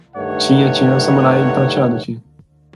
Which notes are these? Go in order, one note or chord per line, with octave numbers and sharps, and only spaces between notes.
G2 D#3 A3 C#5 F#5